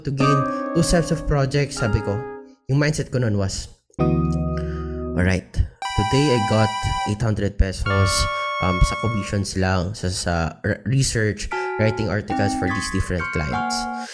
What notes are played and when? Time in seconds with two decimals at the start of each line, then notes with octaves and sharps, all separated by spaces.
0.20 C4 D4 D#4 C#5 D#5 D6
1.77 G#4 A#5 F6
3.99 D2 E3 B3 F#4 D#5 D#6
5.82 G5 B5
7.86 D5 C#6 F6
11.51 F#4 G#5 A5 F6 B6 D7
12.30 C4 D#4 G5
12.68 C6 C#6 D#6 G#6 A6 B6
13.19 C6 C#6 F6 G6 C#7
13.51 A#3 C5 F#5 G#5 C#6 F6